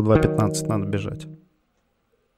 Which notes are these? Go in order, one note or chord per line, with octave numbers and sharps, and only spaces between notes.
D#3 F#3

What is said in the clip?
2.15 надо бежать.